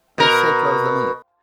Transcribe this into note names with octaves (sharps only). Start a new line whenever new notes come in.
B2 A#4